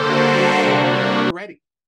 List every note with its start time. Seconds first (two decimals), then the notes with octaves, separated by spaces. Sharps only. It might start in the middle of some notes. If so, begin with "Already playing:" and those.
Already playing: D3 G3 A#3 A4 C5
0.09 D4 F#4
0.60 C3 G3 A#3